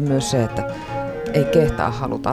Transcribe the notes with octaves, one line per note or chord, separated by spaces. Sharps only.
A#3
G#3
A#2 F3
A#2 C#4
F3 D#4
D#4
A#2 C#4
D#3 F3
C#3 A#3
C#3
D#3 A#3
A#2 F3
A#2 G#3
C#4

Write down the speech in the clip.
myös se, että ei kehtaa haluta